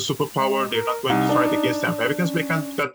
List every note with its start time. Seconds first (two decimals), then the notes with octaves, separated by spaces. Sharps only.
0.35 G#3
0.74 A#4
1.09 C2 D#4
1.29 D4
2.21 C#4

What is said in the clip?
superpower. They're not going to fight against the Americans, but, can, but